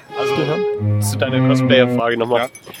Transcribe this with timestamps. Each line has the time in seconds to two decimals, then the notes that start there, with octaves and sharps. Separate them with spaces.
0.13 G#4
0.77 G#2
1.24 C3
1.67 B2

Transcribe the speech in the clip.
also Die Herren? zu deiner Cosplayer-Frage nochmal.